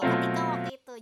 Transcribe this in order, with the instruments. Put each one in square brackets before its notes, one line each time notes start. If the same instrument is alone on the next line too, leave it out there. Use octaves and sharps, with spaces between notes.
[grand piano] B2 F#3 A3 C4 F4